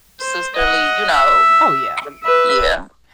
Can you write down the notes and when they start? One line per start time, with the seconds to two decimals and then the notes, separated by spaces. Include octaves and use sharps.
0.21 C5
0.57 D#5 F#5
1.13 E5
2.23 B4 E5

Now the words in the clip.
sisterly. You know, Oh yeah. yeah.